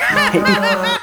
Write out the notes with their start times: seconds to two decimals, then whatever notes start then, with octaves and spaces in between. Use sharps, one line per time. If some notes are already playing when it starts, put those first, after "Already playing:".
0.09 G#3
0.36 G3
0.41 G#3
0.58 G3
0.73 F#3